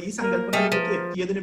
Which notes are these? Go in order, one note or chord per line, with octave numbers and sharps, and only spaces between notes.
A#3 A#4
G3 A3 G#4 D#5 E5 G#5
F3 B4